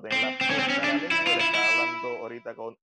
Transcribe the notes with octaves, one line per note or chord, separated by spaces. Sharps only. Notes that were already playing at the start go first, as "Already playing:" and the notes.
C4
C4
C#4
C4
C#4
D4
E4
F4
E4
E4